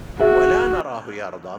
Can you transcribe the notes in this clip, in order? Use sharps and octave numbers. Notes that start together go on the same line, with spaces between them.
F#4 G#4 E5